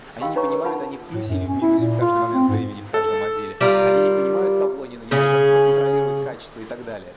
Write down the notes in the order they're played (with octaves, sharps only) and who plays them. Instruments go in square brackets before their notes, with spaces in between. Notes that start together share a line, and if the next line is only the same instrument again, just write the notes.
[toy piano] G4 D#5 F5 G5 B5 E6
D#4 B4 C#5 A#5 C#6
A#4 B4
D4 F4 A#4 F#5 A5 B5
[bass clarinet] A2
F#2
C#4
E4
A#2
F4
C4
G#2
[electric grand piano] A4
[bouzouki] G3 F4 A#4
C#3 C#4 G#4